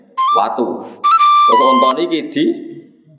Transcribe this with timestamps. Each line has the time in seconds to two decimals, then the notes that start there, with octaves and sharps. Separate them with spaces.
0.18 C6
0.28 D6
1.04 D6
1.11 E6
1.19 D6
1.52 B5
1.60 C6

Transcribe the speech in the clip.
watu. Terus unta niki di